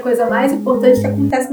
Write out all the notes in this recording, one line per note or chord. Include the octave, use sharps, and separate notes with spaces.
B4
G#3 C5
G#3
G#3 A#4
G#2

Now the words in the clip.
coisa mais importante que acontece